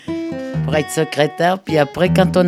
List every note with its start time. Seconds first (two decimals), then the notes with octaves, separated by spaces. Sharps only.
0.08 E4
0.32 C4
0.54 D#2
0.73 F#4
1.69 G#4
2.06 E2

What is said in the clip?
pour être secrétaire. Puis après, quand on